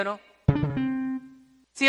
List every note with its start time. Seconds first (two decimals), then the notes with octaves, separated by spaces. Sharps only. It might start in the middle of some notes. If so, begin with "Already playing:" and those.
0.48 C#3
0.55 D4
0.62 D3
0.69 C#3
0.77 C4